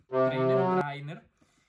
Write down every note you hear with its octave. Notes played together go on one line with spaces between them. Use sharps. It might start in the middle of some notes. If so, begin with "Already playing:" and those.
C3
C3
F#3